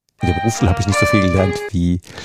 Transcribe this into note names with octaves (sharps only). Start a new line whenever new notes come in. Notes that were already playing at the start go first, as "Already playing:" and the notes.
D#5 G5
A#3
D5
G#4